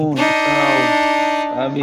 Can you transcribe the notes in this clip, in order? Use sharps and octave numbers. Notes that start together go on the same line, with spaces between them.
D4 D#4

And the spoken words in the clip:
onde e tal, sabe?